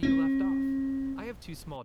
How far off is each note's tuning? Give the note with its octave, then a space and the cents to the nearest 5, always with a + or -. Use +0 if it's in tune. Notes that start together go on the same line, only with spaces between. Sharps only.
C#4 -45